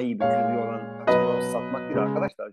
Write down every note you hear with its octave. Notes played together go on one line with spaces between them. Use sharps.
A#2 G#3 C#5 F5
B2 F#3 B4 D#5
C#3 G#3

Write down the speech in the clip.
iyi bir QB olan Patrick Mahomes'u satmak değil arkadaşlar.